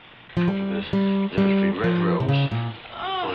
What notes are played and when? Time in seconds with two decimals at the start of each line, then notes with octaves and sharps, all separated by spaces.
0.37 F3
0.48 G3
0.93 G3
1.38 G3
1.84 F3
2.20 C3
2.29 C#3
2.51 A#2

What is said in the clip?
Problem is, the difference between Red Rose, oh.